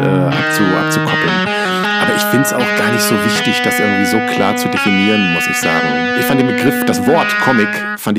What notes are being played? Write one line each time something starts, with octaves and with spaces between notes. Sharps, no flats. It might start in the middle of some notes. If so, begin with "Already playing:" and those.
Already playing: C#3
D#3
D#3
F#3
G#3
F#3
G#3
G#3
B3
C#4
B3
B3
G#3